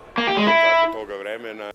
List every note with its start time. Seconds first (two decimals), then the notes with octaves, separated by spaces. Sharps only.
0.18 A#3
0.27 G4
0.37 G#3
0.47 E4